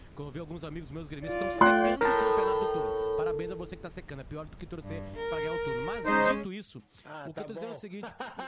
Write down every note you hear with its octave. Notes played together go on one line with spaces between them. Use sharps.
F4 D5
A3 F4 D5 G5 C6 F#6
A2 A#4 A5
G2
A#4
G#3 C#4 D#4 C5